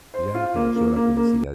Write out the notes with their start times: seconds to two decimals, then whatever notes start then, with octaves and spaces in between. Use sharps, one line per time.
0.14 C5
0.34 F4
0.56 A#3
0.76 A#3
0.96 A#3
1.17 A#3